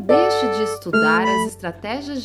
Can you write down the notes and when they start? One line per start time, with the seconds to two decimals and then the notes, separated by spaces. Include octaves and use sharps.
0.09 A4 D5 F#5
0.93 A3 F6
1.23 B5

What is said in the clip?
deixe de estudar as estratégias